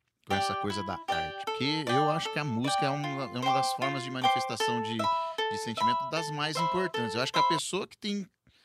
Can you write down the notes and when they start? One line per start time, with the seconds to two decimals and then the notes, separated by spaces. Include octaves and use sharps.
0.30 G4 D5 G5
0.70 E4
1.08 G4 D5 G5
1.47 A4
1.87 D5 G5
2.25 A4
2.64 D5 G5
3.04 F4
3.42 C5 G5 D6
3.82 F4
4.22 C5 G5 D6
4.60 A4
4.99 E5 B5
5.38 A4
5.77 E5 B5
6.16 A4
6.55 C5 E5 B5
6.94 A4
7.34 C5 E5 B5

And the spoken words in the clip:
com essa coisa da arte? Porque eu acho que a música é uma, é uma das formas de manifestação de, de sentimento das mais importantes. Eu acho que a pessoa que tem